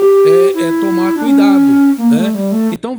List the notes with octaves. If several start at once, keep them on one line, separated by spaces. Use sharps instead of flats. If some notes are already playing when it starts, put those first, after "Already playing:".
Already playing: G4
E4
D4
C#4
A#3
A3
G3
A3